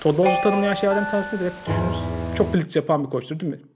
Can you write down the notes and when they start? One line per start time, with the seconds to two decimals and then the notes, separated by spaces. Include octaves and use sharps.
0.23 C5 D5 G5 D#7
0.91 A5 F#6
1.67 E2 G#2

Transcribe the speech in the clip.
Todd Bowles'u tanımlayan şeylerden bir tanesi nedir? Hep düşünürüz. Çok blitz yapan bir koçtur değil mi?